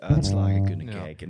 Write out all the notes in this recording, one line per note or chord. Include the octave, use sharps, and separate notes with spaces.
D3
E3
G2